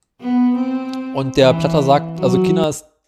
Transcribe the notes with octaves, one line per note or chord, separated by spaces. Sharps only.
B3
C4
E3
F#3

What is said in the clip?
Und der Platter sagt, also Kinder, ist,